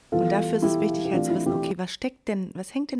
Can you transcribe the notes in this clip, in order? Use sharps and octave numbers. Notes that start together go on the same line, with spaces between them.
E3 G3 B3 F4 A4
E4 G4
G4
E3 A3 C4 D4 F4
E4
E4 G4